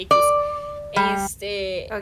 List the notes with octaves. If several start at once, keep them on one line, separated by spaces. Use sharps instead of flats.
D5
G3